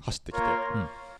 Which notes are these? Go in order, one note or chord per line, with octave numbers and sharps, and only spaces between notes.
A#3 F4 A#4 C#5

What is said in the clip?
走ってきて、うん